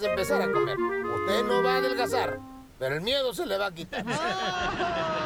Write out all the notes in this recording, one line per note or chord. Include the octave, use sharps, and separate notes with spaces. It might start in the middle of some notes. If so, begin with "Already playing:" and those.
D#2 C5 D#5
A#4 C#5
G3 G4 A#4
G4 A#4
C#3 F4 G#4
G4
A#3 F4
G4
G2 F4 G#4
G#3
F3 G4
C#4
G2 G4
G4 A#4
C4 G#4 C5